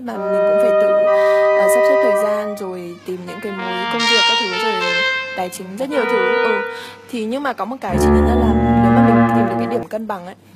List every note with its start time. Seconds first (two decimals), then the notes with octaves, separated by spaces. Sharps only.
0.13 G3 D#5
1.06 G4 B5
3.27 F4
3.57 A#3
3.99 A#4
4.52 A4
4.81 C5
5.91 B3 A#4 B4
7.91 D2
8.41 A#2